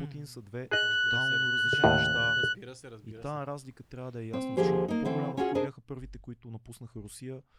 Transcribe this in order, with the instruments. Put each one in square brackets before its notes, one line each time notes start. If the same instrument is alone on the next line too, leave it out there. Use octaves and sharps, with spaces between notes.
[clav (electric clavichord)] G#4 D#5 [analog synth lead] F#6
[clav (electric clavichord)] D#2 A2
[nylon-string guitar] C4
D#2 D3 F3 G4 G#4 C5
A#3 D#4
D3 E3 C4
C#4 F4 F#4 G#4 F#5
D4 G#4 A#4 C5 D#5